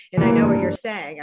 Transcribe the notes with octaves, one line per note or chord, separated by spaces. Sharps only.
E3 A#3
G2